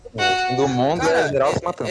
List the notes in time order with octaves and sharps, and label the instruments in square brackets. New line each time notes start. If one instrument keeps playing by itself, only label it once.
[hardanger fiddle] F#4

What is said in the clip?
O fim do mundo Cara, é geral se matando.